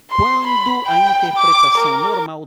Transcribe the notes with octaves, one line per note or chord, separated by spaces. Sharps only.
C6
B5
G5
D6
A#4